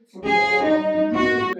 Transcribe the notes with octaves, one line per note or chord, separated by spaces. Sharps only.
G#4
D#4
F#4